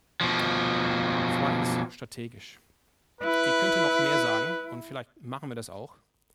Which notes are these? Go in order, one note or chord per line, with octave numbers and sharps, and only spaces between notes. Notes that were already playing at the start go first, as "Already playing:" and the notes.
B2 F3
E4 B4